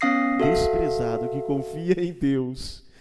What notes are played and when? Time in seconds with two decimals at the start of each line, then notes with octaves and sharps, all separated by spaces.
0.01 B3 C#4 F5 D#6 A#6 C7
0.40 F#4 A4 E5 F5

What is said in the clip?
desprezado que confia em Deus,